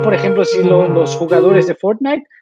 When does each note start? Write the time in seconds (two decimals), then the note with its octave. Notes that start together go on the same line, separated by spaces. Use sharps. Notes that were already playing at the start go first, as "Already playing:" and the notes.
Already playing: C#3 A#4
0.53 F#3
0.62 F3
0.71 D#3
0.79 F3
0.91 C#3
1.29 C#3 F#4
1.48 D#3